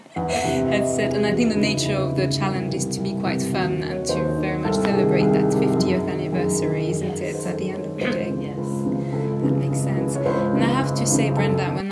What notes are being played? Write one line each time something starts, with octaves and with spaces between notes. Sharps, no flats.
E2 F#5
E5
F#5
C3 E3
E5
E2 D#5
C3 E3
G#4
E2 F#4
D#4
C#3 E3 E4
E2 E4
C#3 E3
C2
C3 E3
C2
C3 E3
D#2 F#4
D#3
C#5
D#2 C5
D#3
C2 A4
C3 D#3 G#4
C2 G#4
C3 D#3
F#2
D#3
F#2 G#4
D#3
F#2
D#3
C5
F#2 A4
D#3 C#5
C#2 C5
C#3 E3
C#2
C#3 E3
C#2 A4
C#3 E3
C#2
C#3 E3
C#5
C#2 C5
C#3 E3
C#2
C#3 E3
F#2 A4
D#3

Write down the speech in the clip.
That's it. And I think the nature of the challenge is to be quite fun and to very much celebrate that 50th anniversary, isn't Yes. it, at the end of the day? yes. That makes Mhm. sense. And I have to say, Brenda, when